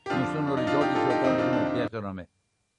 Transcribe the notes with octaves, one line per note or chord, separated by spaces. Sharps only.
G4
F2 D3 F3 D4 F4
D4
D#4
D4 F4
D#4 G4
F4 A4
D#4 G4
F2 C3 D#3 C4 D#4
D4 F4
D4
D4